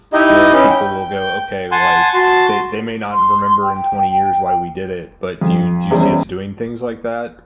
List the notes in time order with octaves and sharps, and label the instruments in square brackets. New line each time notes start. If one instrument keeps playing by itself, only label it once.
[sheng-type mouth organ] D#4 E4 G4 D#5
C#4 B4
G5
F#5 G#5 A5 C6
F#4 A5 C6
[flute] C6
G5
[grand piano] F2
E2 C3 G3 G#3 C#4